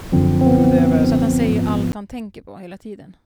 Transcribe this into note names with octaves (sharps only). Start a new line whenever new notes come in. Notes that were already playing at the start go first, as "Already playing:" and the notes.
F#2 D3 F3 C4
C4
B3
G#2 F3